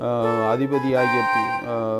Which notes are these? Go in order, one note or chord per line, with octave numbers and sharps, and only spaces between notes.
A4
G#5 B5
G5 A#5 C6 G6